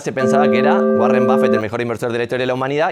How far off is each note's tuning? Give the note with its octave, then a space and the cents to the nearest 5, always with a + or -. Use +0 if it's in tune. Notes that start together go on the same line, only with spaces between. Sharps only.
A3 +0 G4 +0 C5 +0